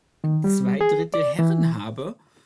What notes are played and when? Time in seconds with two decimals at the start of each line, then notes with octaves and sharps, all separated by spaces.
0.24 D#3
0.44 G3
0.81 G#4
1.14 D5
1.39 E3